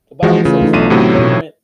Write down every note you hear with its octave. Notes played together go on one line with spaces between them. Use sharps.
E3 F3 G#3 F#4
C#3 A3 F4
A3 D4 D#4
B1 B3 D#7
A2 C3 F#3
B2 C#5